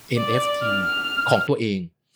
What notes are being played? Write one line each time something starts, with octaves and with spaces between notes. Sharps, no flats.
D5
F6